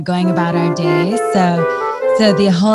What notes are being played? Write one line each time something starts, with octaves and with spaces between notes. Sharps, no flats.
C3 E4
G3
D4 F4
C3
D4 F4
E2
E2 F4 A4
C3
E2 G4 B4
E2 A4
B4
C4 A4 C5
D2 G4 B4